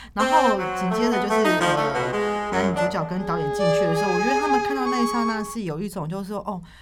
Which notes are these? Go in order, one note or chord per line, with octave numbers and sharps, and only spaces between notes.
C4
F#3
A3
B3
A3
D#4
F3
A3
B2
G#3
F#2
D4
G#4
D5
G#5
C#6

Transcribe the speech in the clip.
然后紧接着就是呃，男女主角跟导演进去的时候，我觉得他们看到那一刹那是有一种就是说哦。